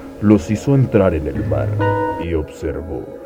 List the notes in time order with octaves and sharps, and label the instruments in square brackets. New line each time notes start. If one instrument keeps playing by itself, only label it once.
[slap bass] G#2 B2 G#3
[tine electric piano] D#4 B4 A#5